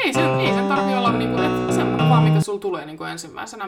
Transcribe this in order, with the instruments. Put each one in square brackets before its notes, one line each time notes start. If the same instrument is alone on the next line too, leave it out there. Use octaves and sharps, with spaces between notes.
[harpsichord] C3
G3
G3
B1
F#3
B1
D#3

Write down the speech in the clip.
Ei sen, ei sen tarvi olla niinku, et semmonen vaan, mikä sulla tulee niinku ensimmäisenä